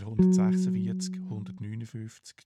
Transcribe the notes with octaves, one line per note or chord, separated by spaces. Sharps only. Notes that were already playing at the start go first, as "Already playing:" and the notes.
F#3